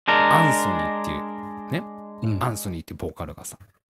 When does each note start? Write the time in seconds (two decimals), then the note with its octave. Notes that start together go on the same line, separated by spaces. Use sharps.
0.08 G#3 D4 A#4